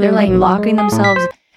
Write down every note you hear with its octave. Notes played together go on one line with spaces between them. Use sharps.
E5
A#1
F#3
G#3
G#4
A2
B6
C5